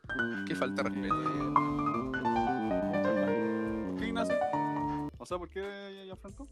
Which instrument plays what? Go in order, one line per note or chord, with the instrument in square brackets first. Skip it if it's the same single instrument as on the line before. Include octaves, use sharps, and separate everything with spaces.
[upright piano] G6
[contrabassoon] C3
[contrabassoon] A#2 [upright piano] F#6
[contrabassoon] G2
F#2
G2
G2
G2
[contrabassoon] D#3 [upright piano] D#6
[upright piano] D#6
[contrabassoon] D3
[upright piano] D6
[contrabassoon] D3 [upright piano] C6
[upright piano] D6
D#6
[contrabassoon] A#2 [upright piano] D6
[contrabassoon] C3
[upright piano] F#6
[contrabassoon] C3
[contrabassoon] A#2 [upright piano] A5
[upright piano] G5
[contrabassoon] C3 [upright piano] F#5
[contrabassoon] A2
[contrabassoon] F#2 [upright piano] D#5
[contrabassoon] G2
[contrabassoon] G2 [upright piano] D5
[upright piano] C5
[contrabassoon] A2
[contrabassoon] G2 [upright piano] D5
[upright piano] A#4
[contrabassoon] A#2
A2
F#2
[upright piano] D#5
D5
F#5
[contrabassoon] D3 [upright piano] A#5
[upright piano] A#5